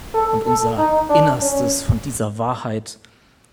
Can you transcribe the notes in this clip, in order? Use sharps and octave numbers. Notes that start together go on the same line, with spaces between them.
A4
A4
D#4
D4
C#4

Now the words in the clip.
und unser Innerstes von dieser Wahrheit